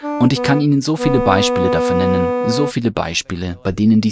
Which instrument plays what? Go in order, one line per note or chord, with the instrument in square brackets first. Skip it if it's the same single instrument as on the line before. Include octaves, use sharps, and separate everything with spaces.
[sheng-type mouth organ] D4
B3
B3